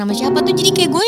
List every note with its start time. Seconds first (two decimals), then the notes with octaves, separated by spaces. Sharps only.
0.10 A#3 G4
0.23 F#4
0.30 C3
0.36 F4 G4
0.50 D#3
0.70 G3